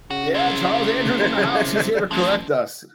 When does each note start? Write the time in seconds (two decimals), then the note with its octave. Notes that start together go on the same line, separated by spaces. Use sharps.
0.11 C#3 F#4
0.34 C4 E4
2.11 A1 F3 E4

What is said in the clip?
yeah. Charles Andrews in the house. He's here to correct us.